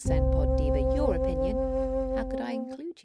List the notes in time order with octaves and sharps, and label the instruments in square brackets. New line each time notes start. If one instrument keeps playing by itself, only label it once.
[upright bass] F#1 C2 [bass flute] C4